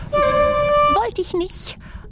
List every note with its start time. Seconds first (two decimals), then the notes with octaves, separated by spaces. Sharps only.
0.12 D5
0.22 C5
0.31 D5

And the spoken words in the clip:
Wollte ich nicht.